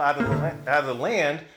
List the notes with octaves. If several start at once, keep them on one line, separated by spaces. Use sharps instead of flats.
A#3
A2
D3